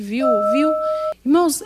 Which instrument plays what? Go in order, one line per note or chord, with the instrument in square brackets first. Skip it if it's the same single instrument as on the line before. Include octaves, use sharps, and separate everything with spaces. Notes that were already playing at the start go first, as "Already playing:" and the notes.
[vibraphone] D#5 E6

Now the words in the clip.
viu, ouviu. Irmãos,